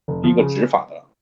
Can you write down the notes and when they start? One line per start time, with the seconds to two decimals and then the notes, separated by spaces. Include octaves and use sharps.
0.08 F1
0.24 F3
0.39 C#3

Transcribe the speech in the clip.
一个执法的